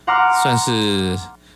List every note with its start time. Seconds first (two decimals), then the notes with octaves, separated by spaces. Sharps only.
0.07 F#5 A#5 C6 D6 F6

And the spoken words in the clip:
算是